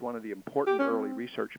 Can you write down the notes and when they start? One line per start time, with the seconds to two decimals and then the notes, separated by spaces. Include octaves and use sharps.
0.67 G4
0.79 C#4
0.91 C4